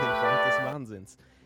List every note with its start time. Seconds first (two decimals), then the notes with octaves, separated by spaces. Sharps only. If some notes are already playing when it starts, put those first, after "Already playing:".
Already playing: A3 G4 B4
0.23 D5